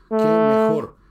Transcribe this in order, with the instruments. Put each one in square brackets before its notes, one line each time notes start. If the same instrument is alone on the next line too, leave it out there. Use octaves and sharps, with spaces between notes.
[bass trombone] A3